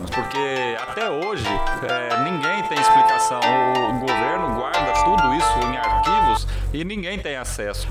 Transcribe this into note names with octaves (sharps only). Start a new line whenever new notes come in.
C4 G4 A5
A#5
A5
C4 G4
F5
C6
A#3 E4 G4 A#5
G5
F5
A#3 F4 A4 E6
F6
A3 C4 F4 A4 A5
A5
A3 D4 G4 A#5
A#5
A3 E4 G4 A#5
A#3 D4 G4 C6
D6
F6
A#3 D4 A4 E6
D6
C6
D4 A4 E6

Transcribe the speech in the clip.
Anos. Porque até hoje é, ninguém tem explicação. O, o, governo guarda tudo isso em arquivos e ninguém tem acesso.